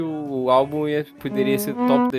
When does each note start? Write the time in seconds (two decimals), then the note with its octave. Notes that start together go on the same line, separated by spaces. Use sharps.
1.29 G#3
1.76 B3